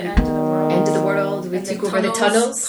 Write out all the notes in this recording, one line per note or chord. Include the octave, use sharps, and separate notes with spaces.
D#3 B3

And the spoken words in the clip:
we- end of the world. end of the world. We And took the over the tunnels, tunnels.